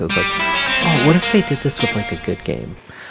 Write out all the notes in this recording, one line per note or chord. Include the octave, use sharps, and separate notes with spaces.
G3
E4
C#4
C4
A#3
G#3
A#3
A#3